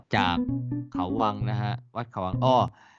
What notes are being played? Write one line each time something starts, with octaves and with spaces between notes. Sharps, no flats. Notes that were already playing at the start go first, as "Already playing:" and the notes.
B3
C4
B3
B2 C#4
D4
C#4
C#4
C4
B2
B2 C4
B3